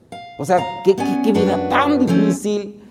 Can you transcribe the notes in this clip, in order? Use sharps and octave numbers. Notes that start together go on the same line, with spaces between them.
F5
F5 A#5
B3 C#4 D5 G#5
F#2 D4 F#4 B4
F3 A3 C4 C#4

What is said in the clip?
o sea, qué, vida tan difícil,